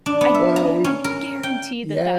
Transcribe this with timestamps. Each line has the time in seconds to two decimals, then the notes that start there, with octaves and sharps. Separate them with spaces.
0.06 D4
0.21 B3
0.34 E5
0.56 A#5
0.84 C#4
1.04 A#4
1.43 G5